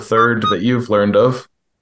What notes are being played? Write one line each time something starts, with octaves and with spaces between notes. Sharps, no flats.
D6
D#6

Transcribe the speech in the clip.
third that you've learned of,